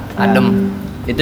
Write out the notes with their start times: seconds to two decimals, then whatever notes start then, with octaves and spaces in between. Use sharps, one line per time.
0.18 G3